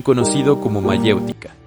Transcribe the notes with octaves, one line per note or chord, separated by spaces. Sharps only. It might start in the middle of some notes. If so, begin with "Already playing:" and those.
G3 D#4 G4 A#4
A#2 G3 A#3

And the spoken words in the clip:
conocido como mayéutica.